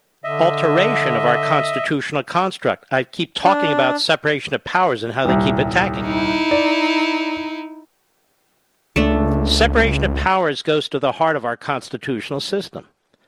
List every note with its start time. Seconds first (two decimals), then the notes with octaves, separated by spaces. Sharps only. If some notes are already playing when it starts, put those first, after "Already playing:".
0.24 D3 D#5 E5
3.45 D4
5.25 D#1 C2
6.04 D#4 E4
6.51 D5
8.96 C#2 A3 D4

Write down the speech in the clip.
alteration of our constitutional construct. I keep talking about separation of powers and how they keep attacking it. Separation of powers goes to the heart of our constitutional system.